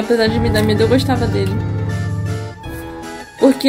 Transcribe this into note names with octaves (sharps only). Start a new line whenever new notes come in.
F2 G#2 D3 G#5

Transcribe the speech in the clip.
apesar de me dar medo, eu gostava dele. Porque